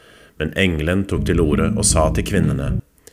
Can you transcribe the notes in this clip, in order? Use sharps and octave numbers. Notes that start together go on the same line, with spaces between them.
G#1 D2 D3 G#3
G#1 C#2
A1 G3 A3
A#1 E2 E3 D4
A#2 D#3 G3 A#3
D#1 A1 C#3 F#3